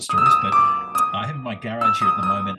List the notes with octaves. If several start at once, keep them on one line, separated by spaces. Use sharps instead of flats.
D#6
E6
D#6
D6
D#6
E6
D#6
D#6